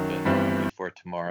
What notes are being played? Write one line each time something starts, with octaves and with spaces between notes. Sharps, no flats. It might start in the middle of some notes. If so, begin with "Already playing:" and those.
Already playing: F#2 D#3 F#3
G1 G2 E3 G3 C4